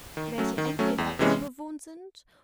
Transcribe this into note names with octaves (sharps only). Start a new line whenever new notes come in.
D#3
F#3 A3 C#4
D#3
F#3 A3 C#4
E2
C3 E3 G#3 C#4